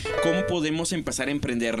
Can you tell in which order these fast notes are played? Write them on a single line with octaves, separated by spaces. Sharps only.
A4 B4 D#5 D5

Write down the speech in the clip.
¿cómo podemos empezar a emprender?